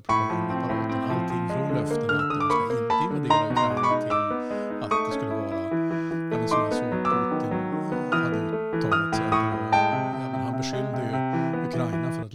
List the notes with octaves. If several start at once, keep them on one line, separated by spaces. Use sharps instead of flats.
A2 B5 C#6
F3
C4
A2
C4
F3
F3
G#3
D3
A#3
D3 F6
E6
D3 D#6
D6
A#3 B5 C#6
A#3
A#3 A5 B5
D3
D#4 A#5 C6
B2
A#5 C6
G#3
D6
B5 C#6
D#4
D#4 D6 E6
B3
G#3
D#4
A3 C#6 D#6
C#4
E4
E4
E3
E3
E3
A3
D#4 C6 D6
B3
F#3
D6 E6
B3
D#3
F#3
D#3
B3
E3 D#6 F6
A3
A3
E3
E3 D#6 F6
A2
A2 C#6 D#6
A2
G#3 G5 A5
C3
C3
C3
C3
G#3
C3
C3
E3
B3
E3
E3